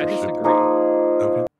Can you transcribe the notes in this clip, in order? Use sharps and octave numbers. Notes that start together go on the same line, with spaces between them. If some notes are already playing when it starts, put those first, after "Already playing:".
Already playing: F3 A#3 D#4 G#4
F3 A#3 D#4 G#4